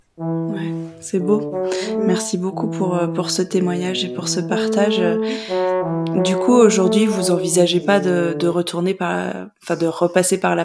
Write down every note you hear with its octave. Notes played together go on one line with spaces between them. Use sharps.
E3
E3
D3
F#3
A3
E3
D3
B2
E3
A3
F#3
E3
F#3
A3
A3
F#3
E3
D3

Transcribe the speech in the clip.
Ouais, c'est beau. Mmh. Merci beaucoup pour, pour ce témoignage et pour ce partage. Du coup, aujourd'hui, vous envisagez pas de, de retourner par, enfin, de repasser par la